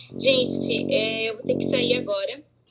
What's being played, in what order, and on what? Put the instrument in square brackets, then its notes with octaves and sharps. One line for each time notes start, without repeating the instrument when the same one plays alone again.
[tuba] F#1
F#1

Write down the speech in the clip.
Gente, é, eu vou ter que sair agora,